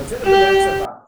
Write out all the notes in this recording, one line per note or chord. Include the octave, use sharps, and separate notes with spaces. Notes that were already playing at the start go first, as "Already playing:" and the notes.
G4